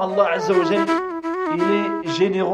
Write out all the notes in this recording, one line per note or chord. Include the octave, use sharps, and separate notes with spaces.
D#5
B4
A4
F#4
E4
E4
E4
F#4
E4
E4
F#4
D#4
E4
E4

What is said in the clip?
Allah Azzawajal, il est généreux